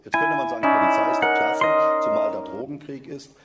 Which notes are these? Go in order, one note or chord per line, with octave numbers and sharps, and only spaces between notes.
E4 G#5
C#4 D#4 E4 D5
A#4 F#5
D#5 C6